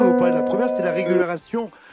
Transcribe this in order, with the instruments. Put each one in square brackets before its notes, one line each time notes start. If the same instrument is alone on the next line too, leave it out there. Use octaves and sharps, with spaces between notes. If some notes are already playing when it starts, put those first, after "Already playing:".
Already playing: [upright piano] B3 [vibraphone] C5
[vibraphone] D#5
D#5
F4